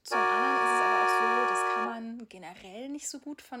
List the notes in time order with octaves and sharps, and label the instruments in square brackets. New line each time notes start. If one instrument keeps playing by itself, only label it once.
[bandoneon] F#4 A#4 D5 G#5